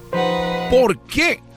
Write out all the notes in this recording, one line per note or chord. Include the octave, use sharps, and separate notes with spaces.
F3 D#4 G4 B4 C5 D#5 F#5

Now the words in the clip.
¿Por qué?